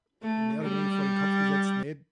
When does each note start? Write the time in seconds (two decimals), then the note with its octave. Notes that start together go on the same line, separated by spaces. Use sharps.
0.22 A3
0.62 G3